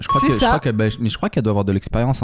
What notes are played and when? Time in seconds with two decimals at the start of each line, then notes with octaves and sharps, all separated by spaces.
0.09 C#6